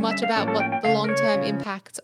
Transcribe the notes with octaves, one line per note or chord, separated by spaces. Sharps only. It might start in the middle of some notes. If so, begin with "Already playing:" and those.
Already playing: D3 G3 C#4
E5
F5
A2 F3 A#3 C#4 A4
A4
G5
G5
C#3 E3 A3 F5
A#4
C#5
C#3 F3 C#4